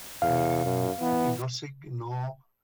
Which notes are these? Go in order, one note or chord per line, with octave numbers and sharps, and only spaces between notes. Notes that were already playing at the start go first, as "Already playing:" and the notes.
E2 F5
F#2
E3 B3